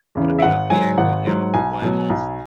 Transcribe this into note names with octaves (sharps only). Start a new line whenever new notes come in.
E2 C#3 E3
E5
G#1 F#5
G#2 F#3 G#5
G#1 F#5
G#2 F#3
B1 G#5
B2 F#3
B1